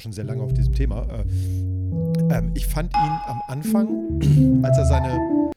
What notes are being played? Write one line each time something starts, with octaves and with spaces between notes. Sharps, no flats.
C3
A1
G#1
F#2
E3
F1
G#5
A3
E4
D2
D3
C4
C3
E5
D#2
A5
E4
D4